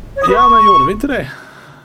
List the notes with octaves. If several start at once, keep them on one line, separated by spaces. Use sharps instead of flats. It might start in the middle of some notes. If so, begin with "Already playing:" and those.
C#5
D#6
B4
C#6